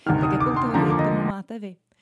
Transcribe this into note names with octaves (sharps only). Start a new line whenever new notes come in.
D2 C3 D#3 F6
D#6
D6
C6
D#2 D3 F3 A#3 A#5
D6
D#5